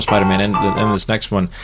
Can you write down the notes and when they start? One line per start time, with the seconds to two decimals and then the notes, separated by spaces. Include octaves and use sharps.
0.08 F#4 A#4 G5 A5 B5
0.54 E4 A5 D6
0.76 G4 F5 C6